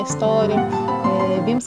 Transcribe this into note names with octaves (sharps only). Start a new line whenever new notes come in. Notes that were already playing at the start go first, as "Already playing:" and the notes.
Already playing: C4 C6
D3
G3
G2
G5
A#2 F#5
G3 A5
C4 B5
A#2 C6
C#4 C6
D#3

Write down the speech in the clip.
história. É, vimos